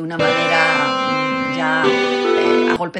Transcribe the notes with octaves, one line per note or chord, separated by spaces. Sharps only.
C4 B4 D5
B3 G4 B4
G4 B4
F4 A4
F4 A4